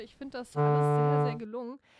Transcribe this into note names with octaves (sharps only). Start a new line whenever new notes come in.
D3